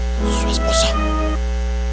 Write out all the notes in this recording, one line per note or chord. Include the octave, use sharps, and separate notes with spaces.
G#3 B3 E4
E5
G#3 D#4 D#5